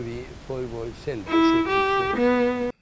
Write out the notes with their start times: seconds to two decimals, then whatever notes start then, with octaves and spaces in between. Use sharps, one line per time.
1.28 E4
1.68 G4
2.17 B3